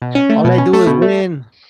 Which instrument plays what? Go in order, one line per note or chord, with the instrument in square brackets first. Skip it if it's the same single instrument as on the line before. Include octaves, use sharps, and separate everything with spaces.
[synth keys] B2
C#4
A3
B2
C#4
A3
B2
A3